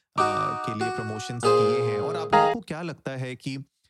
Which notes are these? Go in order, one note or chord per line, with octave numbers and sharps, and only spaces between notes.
D#4 F#4 D6
F#4
A#2 G#4 C5
D#3 G#4 F5 A#5